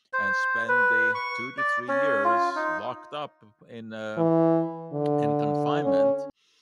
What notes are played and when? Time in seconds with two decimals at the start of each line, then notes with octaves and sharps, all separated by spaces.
0.13 C5
0.69 B4
1.15 C#6
1.58 D5
1.88 C#4
2.24 F4
2.56 D#4
4.17 E3
4.93 D3
5.83 C#4